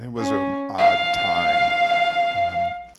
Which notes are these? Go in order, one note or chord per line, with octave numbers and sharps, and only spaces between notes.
C#4
F5